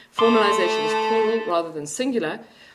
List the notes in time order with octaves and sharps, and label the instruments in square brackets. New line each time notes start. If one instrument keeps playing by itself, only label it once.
[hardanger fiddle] A3 A4 [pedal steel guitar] C6 D6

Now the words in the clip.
Formalization is plural rather than singular.